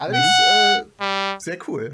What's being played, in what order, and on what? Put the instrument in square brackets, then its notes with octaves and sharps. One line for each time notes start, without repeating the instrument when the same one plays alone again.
[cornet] F#5
G3